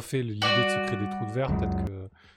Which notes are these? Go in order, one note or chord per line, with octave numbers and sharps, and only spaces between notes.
G3 F#4 D5
C#2 F#2 C#3